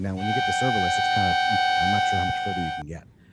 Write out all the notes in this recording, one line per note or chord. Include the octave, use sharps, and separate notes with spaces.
F#5 G5